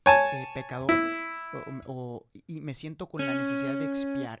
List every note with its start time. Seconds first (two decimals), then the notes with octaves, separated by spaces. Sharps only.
0.06 C#5 G#5 A5
0.89 E4
3.19 C#4